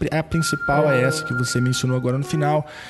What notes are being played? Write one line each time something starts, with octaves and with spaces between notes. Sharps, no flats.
F6
D#3 F3
F#4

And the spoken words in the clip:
A principal é essa que você mencionou agora no final,